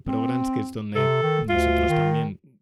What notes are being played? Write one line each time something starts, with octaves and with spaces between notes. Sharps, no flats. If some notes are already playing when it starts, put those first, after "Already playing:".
C4
C3 A4
D#3
D2 F4
D#3